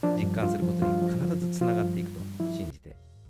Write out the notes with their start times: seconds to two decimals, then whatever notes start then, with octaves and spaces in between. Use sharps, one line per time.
0.03 F3 D4
0.23 G2
0.43 G2 F4
0.62 F3
0.82 G2 F4
1.02 F3
1.22 F3
1.42 F3
1.61 F3 F4
1.81 G2
2.00 G2
2.20 G2
2.40 F3 E4